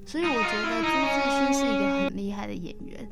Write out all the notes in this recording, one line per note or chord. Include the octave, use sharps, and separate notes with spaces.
D#4
F4
E4
D#4
C#4